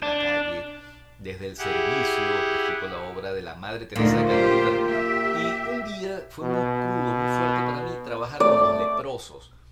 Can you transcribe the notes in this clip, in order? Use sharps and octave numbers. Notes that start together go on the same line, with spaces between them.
D4
E4 G4 G#4 F#5
D2 A#2 D3 D#3
F4 G4 C5
G4 E5
B2
A3 D5